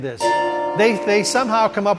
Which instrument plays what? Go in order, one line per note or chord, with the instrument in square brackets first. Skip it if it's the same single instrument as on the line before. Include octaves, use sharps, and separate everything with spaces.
[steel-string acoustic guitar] G#2 D3 F4 D5 A#5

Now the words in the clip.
this. They, they somehow come up